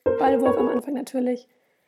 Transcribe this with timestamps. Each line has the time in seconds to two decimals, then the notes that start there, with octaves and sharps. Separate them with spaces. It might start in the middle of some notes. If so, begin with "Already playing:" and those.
0.06 A#4 C5
0.26 A#4 C5
0.46 B4 C#5
0.59 G#4 A#4